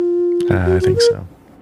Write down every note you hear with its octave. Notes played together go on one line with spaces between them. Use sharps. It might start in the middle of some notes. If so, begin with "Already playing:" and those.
Already playing: F4
F#4
F#4
A#4